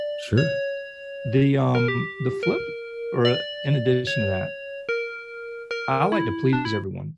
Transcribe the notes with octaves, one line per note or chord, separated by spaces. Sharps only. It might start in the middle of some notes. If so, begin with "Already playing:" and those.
Already playing: D5
C#5
A#4
G4
A#4
D5
C#5
A#4
A#4
E4
D4
E4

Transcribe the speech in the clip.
Sure. The um the flip, or in addition to that, I like to please everyone.